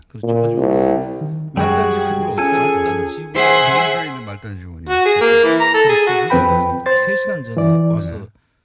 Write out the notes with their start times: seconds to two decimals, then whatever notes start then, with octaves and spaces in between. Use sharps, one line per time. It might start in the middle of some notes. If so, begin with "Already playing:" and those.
0.23 A#2
0.58 C2
1.21 D#3
1.57 F#2 G3 G#3 F#4 G#4 G5
2.38 C#4 F4 G#4 A4 G#5
3.33 G#4 C5 E5 F#5 G#5
4.89 F#4
5.06 G#4
5.21 A#3
5.44 E3
5.60 A#5
5.74 A4
5.89 G#4
6.07 F#4
6.30 F2 C4 B4 G5 B5
6.86 C5 A6
7.57 E3 D5